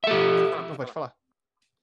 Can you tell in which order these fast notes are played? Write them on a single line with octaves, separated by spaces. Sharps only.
E5 A4 G4